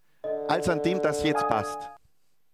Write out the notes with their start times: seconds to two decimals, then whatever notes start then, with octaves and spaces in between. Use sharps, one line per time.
0.24 D3 D#5
1.34 F5 G#5 D#6